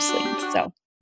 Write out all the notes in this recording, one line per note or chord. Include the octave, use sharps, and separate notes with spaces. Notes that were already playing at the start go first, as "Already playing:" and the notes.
Already playing: D4
F#4
G4
F#4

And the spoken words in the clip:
slings. So,